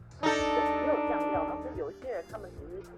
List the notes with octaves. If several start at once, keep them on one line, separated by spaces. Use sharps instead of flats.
D4 D#4 A4